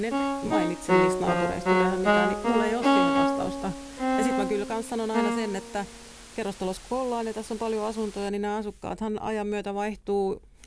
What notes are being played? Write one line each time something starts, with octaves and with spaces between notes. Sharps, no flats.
C#4
D#4
F#3
F3
F#3
G#3
A#3
C#4
C4
A#3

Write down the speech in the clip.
ne mainitse niistä naapureista yleensä mitään, niin mulla ei ole siihen vastausta. Ja sitten mä kyllä kans sanon aina sen, että kerrostalossa kun ollaan ja tässä on paljon asuntoja, niin nämä asukkaathan ajan myötä vaihtuu